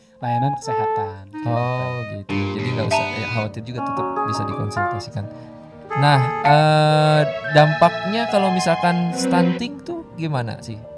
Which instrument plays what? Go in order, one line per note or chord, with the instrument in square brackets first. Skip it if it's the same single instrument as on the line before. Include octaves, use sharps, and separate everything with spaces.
[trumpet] G#5
A4
[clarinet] D#4
D#5
[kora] G2 [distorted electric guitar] A#2
[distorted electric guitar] D#2
[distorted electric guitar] B3 [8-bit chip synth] E5 A5 A#5
[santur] C#4
F#3
G#4
D#4
D6
F4
[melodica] G#4 A4
[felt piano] F5 A5 C#7
[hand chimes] B4 D5 [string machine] C#5 E5
[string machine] E5 G#5 E6 [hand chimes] G6 A6
[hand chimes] D#5 F#5 [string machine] G#5 C6
[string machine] F#3 C4 B4